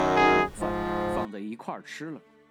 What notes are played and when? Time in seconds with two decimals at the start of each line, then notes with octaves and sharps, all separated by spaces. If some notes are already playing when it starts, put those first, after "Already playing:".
Already playing: F#2 D#3 F#3
0.14 G#4
0.58 G#2 F3